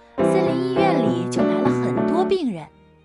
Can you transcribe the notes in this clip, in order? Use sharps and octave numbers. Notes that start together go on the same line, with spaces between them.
E3 G3 C4
C3
E3 G3 C4
B2
F#3 A3 D4
B2
F#3 A3 D4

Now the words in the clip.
森林医院里就来了很多病人。